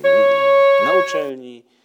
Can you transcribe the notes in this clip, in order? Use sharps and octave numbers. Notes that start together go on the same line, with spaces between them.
C#5